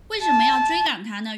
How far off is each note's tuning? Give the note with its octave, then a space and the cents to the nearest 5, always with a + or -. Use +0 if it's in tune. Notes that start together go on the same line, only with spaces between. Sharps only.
A5 -15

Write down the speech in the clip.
为什么要追赶它呢？